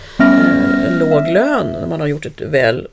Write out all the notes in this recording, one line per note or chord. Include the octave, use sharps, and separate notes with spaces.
G3 B3 C#4 E5 F6 A#6
E5